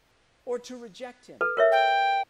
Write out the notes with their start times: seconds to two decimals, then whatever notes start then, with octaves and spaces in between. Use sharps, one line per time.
1.41 A4 B4
1.57 A#4 C#5 E5
1.72 G5